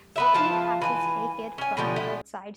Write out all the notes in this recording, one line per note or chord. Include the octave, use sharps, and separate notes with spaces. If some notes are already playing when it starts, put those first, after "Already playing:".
B3 B4 E5
F3 F4 A5
E3 G#5
C#4 G#5
B2 D3 F3 G4
A3